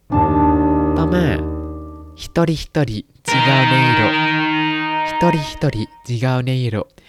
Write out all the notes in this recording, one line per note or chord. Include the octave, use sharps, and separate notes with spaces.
D#2 D4 A5
D#4 A#4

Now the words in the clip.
ต่อมาฮิโตอริฮิโตอริจิกาวเนโรฮิโตอริฮิโตอริจิกาวเนโร